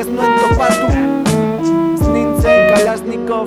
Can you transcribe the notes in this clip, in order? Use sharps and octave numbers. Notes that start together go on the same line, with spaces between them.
A#4
E5
C#4
A3
E4
D4
D#5